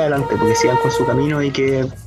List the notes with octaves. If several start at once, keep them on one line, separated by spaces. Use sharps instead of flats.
A#4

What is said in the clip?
adelante, porque sigan con su camino y que